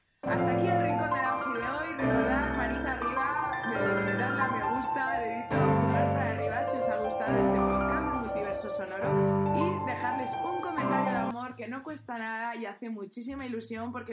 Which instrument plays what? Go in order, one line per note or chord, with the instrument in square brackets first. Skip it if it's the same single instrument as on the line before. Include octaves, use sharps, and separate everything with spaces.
[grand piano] A2 F3 C4 [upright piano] D5
[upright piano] F5
D5
F5
A5
C6
D6
F6
G6
[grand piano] C2 C3 A3 D4 [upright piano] A6
[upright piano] G6
G6
F6
G6
A6
G6
G6
G6
D6
C6
A5
G5
A6
G6
[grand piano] A2 G3 D4 [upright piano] F6
[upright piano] F6
G6
A6
G6
F6
C6
G5
A5
A5
F5
[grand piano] G2 D3 A3 C4
[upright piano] F5
D5
D5
F5
C5
F5
G5
[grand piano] C2 C3 G3 D4 [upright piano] D5
[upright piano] F5
G5
D6
D6
F6
D6
A5
G5
D5
D5
[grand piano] G2 D3 G3
[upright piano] A5
C6
A5
A5
G5
G5
G5
[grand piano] C3 G3 C4 [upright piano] C6
[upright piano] A5
G5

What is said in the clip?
Hasta aquí el rincón de la hoja de hoy. Recordad, manita arriba, de darle a me gusta, dedito pulgar para arriba si os ha gustado este podcast de Multiverso Sonoro y dejarles un comentario de amor que no cuesta nada y hace muchísima ilusión porque